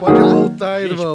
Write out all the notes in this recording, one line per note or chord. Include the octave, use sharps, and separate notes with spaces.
D#3 F#3 A#3 G#4